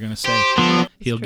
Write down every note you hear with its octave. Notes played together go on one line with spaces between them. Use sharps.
G4 C5
F3 B3 D4 A4